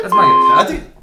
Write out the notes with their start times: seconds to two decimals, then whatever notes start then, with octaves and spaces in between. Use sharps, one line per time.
0.12 C4 F4 G#4 C6
0.42 C6